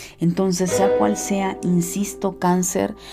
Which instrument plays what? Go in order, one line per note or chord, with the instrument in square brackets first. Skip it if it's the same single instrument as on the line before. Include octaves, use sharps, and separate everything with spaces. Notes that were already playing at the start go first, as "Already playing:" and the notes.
[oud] B3 D#4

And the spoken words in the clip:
Entonces, sea cual sea, insisto, cáncer,